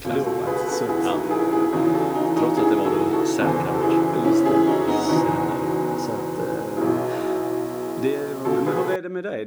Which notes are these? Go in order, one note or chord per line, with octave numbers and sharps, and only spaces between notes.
C#2 B2
F#4 A4
G#4 B4
F#4 A4
E4 G#4
D#4 F#4
E4 G#4
E4 G#4
E2 C#3 E3 D#4 F#4
F#4 A4
D#4 F#4
D#4 F#4
E4 G#4
F#4 A4
F#4 A4
F#1 E2 B2 F#4 A4
A4
E4 G#4
C#4 E4
E4 G#4
D#4 F#4
B3 D#4
F#1 E2 B2 D#4 F#4
B1 B2 E4 G#4
C#2 B2 F#4 A4
G#4 B4